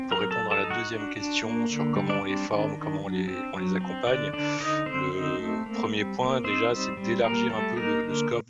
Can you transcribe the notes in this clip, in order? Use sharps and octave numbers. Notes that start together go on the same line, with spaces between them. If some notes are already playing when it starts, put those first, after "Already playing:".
Already playing: C4
F#3 A#4 A#5
A4 A5
F#3
A4 A5
D#4
F#4 F#5
D4
D4
A#3
D3
G3
D4 D5
C4
D#3
D#3
F#3
C4
F#3
C4
D3 D4 D5
D3 D4 D5
D3 D#4 D#5
D3 C4 C5
D#4
A3
A#3
G3
A#3
C4 D#4 C5
G3
G3
G3 A#3 A#4
G3 A3 A4
A#3 D#4 A#4
D3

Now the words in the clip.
pour répondre à la deuxième question sur comment on les forme, comment on les, on les accompagne, le premier point déjà, c'est d'élargir un peu le, le, scope